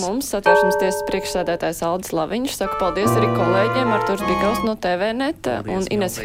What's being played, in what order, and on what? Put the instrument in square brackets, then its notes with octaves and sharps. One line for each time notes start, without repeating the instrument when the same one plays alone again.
[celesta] G#4 D5 A5 A#5 G6
[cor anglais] A4 [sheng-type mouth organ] D5
[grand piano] A#2 E4 [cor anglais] G4 [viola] B4
[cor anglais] F4
[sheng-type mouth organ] A4 A#4
[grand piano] C2 [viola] F3 C#6 [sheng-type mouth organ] G#4 D#5 G#5